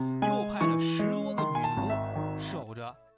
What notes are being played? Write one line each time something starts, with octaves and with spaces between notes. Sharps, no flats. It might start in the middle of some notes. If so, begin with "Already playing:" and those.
Already playing: C3
G#3 G#5
E3 C#6
G#3
D#3 C6
G#5
A5
G#1
E5
D#3